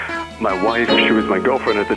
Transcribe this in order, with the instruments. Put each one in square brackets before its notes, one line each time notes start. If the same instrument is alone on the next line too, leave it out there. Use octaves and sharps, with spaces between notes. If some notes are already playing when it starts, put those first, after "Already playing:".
[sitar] E4
C#4
F4
[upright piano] A3 C#4 F4 A#4 [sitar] G#4
[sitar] A4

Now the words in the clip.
My wife, she was my girlfriend at the